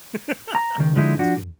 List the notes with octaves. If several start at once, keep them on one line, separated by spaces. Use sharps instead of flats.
A#5
C#2 D#3
D3 F3 G#3 D#4 E4
F3 D4 F#4